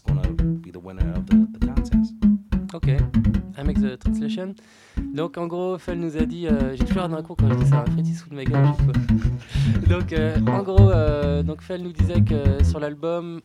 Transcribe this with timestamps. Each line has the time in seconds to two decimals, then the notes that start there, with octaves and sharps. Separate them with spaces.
0.08 D3
0.24 E3
0.39 E3
1.00 E3
1.15 F#3
1.31 A3
1.62 B3
1.77 B3
1.92 A3
2.22 G#3
2.52 F#3
2.83 C#3
2.98 B2
3.14 A2
3.24 G#2
3.34 F#3
3.65 F#3
3.75 G#3
4.05 A3
4.97 C#4
5.88 C#4
6.19 B3
6.49 A3
6.60 B3
6.80 B3
6.90 F#3
6.95 E3
7.39 A2
7.50 B2
7.61 C#3
7.72 D3
7.86 E3
8.46 B2
8.54 C#3
8.64 D3
8.79 C#3
8.94 B2
9.09 A2
9.24 B2
9.55 C#3
9.65 A2
9.75 F#2
9.85 F#2
10.00 F#2
10.16 A2
10.35 A2
10.46 B2
10.77 G#2
10.92 A2
11.07 B2
11.22 E2
11.99 F#2
12.15 G#2
12.29 A2
12.45 F#2
12.59 E2